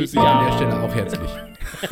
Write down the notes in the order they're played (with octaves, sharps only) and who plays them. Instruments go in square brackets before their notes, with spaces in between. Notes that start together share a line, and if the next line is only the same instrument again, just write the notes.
[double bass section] A#1 [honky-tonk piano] A3 D5 [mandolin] A#5 D#6